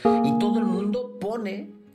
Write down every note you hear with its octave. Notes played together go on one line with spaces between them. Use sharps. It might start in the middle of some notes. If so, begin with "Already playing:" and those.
A#3 G#4